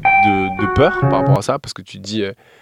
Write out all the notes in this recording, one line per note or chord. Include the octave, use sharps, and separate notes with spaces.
G5
F#4
C#3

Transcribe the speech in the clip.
de, de peur par rapport à ça, parce que tu te dis, euh,